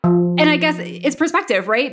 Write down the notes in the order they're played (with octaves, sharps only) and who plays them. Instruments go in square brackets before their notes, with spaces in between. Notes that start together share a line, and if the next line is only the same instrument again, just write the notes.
[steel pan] F3